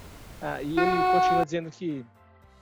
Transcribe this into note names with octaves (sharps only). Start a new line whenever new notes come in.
F#4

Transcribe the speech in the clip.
Ah, e ele continua dizendo que